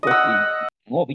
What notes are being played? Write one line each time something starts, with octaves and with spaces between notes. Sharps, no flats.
D#5 F#5 E6